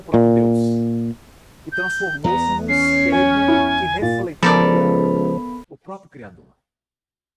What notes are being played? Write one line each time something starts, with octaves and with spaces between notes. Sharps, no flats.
A#2
G6
E2 B3 A#5
C#4 C7
C#5 G#5
E4
A#2 A6
C#2 F3 B3 A4 A#4 D5 B5